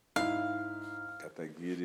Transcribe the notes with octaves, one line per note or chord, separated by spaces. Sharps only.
G#2 E4 F5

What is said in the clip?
Katagiri